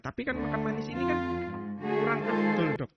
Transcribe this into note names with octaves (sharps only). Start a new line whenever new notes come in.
D2 D3 A3
F2 F4
G#2
D3 A3 F#4 G#4
D#3 G#3 F4 G#4 A4 C5